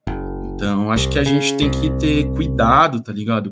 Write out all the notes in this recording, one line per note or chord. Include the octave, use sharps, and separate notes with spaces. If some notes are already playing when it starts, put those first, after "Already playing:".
F#1
C2
C#3
C2